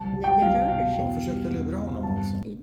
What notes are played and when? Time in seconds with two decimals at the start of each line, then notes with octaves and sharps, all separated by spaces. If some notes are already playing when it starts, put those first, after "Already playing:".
Already playing: C2 G3 A5
0.15 G3
0.24 G5
0.42 C2 F5
0.68 B2 F5
0.95 E2
1.23 G3
1.50 E2
1.77 C3
2.03 G2 A5